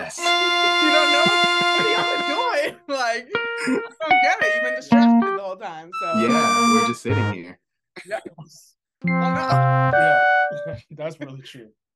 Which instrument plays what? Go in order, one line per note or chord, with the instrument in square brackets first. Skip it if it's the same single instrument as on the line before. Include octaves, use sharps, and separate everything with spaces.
[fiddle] F4 F5
[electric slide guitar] A#4
F#5
D#5
A#3
G4
[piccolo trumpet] E6
[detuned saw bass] A#3 [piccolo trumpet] D6
[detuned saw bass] G#2 [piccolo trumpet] A#4
[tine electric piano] F3 C7 [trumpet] C4
[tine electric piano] C3 F5 E6
[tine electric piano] D5 G6 [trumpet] F#5